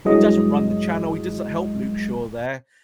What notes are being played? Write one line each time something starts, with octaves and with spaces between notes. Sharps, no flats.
G2 E3 F#3 G#3 D#5